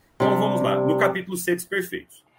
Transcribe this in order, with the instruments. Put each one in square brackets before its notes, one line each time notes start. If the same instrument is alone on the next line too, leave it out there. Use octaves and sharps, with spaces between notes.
[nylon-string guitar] C3 G3 D4